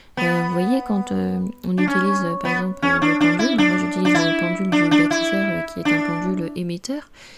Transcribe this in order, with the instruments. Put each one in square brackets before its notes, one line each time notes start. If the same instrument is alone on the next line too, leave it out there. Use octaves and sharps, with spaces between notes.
[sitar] B3
D4
C#4
B3
C#4
D4
D4
E4
D4
D4
E4
D4
D4
E4
D4